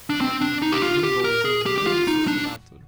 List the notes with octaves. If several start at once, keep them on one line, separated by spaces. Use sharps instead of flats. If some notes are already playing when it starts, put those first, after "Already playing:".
D4
C4
D4
D#4
G4
F4
G4
A#4
G#4
G4
G4
F4
D#4
D4